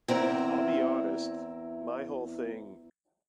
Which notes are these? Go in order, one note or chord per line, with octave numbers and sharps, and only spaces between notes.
E2 C4 E4 A#4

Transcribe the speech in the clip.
I'll be honest. My whole thing